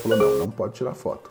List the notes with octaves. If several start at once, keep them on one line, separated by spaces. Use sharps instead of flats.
C5
G#4